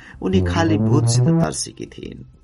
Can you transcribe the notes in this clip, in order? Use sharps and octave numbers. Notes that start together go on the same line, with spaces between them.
F#2
F2
G2
G#2
A2
A#2
A#2
B2
E3